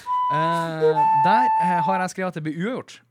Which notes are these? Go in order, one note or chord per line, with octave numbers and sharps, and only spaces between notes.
B5
A#4
A5